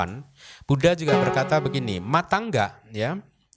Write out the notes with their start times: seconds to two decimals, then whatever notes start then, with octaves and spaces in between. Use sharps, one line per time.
1.08 F#3 G#4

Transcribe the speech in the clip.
Buddha juga berkata begini mata enggak ya.